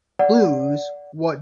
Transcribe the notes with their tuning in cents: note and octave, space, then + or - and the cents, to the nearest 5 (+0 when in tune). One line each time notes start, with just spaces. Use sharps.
D5 -20 F#5 +0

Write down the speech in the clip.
lose, what